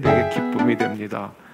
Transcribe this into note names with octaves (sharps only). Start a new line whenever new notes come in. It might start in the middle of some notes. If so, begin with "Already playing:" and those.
F#2 C#3 G#4 A4 E5 G5
B3
B3 D4
B3 F#5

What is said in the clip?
내게 기쁨이 됩니다.